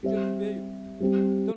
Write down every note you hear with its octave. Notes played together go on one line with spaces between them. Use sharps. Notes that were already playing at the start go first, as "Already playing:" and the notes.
G3 C4 G4 C5 E5
G3 C4 G4